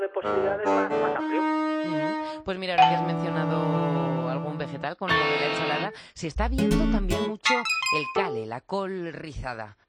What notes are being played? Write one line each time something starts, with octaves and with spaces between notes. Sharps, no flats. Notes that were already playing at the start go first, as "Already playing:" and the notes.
D#2 G#2
G2
E2 A2 D3 A3 B3 D4
D#4
E3 D4 F#5 A5
E3 C4 D#4 F4 A4 C#6 A6
A#1
G#3
D1 A3 C#4 D4
G#3 E4 C#5
A5 C#6 D#6 F6 B6 C7
E6 D#7
C6 D#7
G4 A4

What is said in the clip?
de posibilidades más, más amplio. Pues mira, ahora que has mencionado algún vegetal con lo de la ensalada, se está viendo también mucho el cale, la col rizada.